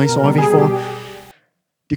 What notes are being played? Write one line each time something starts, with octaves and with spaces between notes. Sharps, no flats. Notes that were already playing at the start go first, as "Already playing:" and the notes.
Already playing: A#4
B2
G3
G3 G#4
B2
G4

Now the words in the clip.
nicht so häufig vor. Die